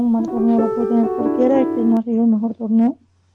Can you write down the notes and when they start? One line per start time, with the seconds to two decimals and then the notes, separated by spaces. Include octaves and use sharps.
0.19 E4
0.28 F#4
0.37 G4
0.58 A4
0.80 G4
1.03 F#4
1.19 D4
1.26 E4
1.54 E4